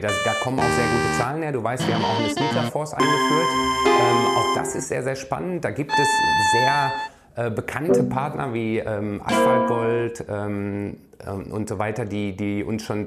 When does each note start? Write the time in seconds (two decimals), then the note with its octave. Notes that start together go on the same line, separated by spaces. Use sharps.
0.08 D5
0.57 D#2 G4
1.80 G#2 E3
2.00 G3 A#4
2.18 D4
2.37 F4 A#4
2.51 A#2
3.00 C3 C6 G#6
3.85 F4 G4 G#4
5.90 A5
7.88 C3 G3 B3
9.29 A#3 C4 E4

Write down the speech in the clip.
Das, da kommen auch sehr gute Zahlen her. Du weißt, wir haben auch eine Sneaker Force eingeführt. Ähm, auch das ist sehr, sehr spannend. Da gibt es sehr äh, bekannte Partner wie ähm, Asphaltgold ähm, ähm, und so weiter, die, die uns schon